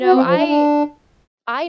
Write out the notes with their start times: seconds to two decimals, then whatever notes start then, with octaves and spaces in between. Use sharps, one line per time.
0.01 F#4
0.12 C4
0.24 F3
0.35 D4
0.47 D4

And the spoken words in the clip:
know i i